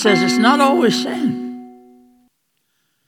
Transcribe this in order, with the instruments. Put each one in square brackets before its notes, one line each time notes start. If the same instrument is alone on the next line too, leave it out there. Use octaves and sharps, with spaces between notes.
[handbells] B3 F#4 A6 C7